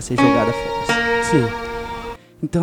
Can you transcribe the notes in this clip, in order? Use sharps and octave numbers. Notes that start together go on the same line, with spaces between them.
C#4 A#4
A#3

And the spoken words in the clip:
ser jogada fora, assim. Sim. Então